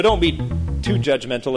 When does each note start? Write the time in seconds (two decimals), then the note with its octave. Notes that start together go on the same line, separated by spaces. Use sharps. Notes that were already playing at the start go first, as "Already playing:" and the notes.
0.09 A1
0.26 D#2
0.39 B2
0.51 E2
0.68 C#2
0.86 A#2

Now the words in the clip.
don't be too judgmental